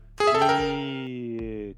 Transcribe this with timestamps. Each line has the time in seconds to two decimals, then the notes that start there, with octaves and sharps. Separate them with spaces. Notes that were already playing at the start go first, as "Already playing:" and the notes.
0.20 G#4
0.27 E5
0.35 A4
0.42 G5
0.49 A#4